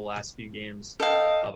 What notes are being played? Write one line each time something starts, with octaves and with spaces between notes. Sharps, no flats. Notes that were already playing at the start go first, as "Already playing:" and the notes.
A4 D#5 F5 G5